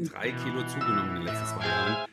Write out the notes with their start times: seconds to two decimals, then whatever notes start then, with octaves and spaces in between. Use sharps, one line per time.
0.24 B2 E3
0.81 E6
1.27 A2 E5
1.61 E4 G#4 C5 F5 G#5